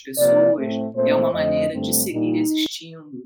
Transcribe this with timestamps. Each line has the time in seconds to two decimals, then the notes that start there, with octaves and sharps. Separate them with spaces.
0.18 C3 F3 A#3 D5
0.56 A2 A3 C4
0.95 A#2 A3 C4 C5
1.34 F2 D3 A3 C4 D#5
1.73 G2 D3 A3 C4
2.12 A#2 G3 A#3 D#4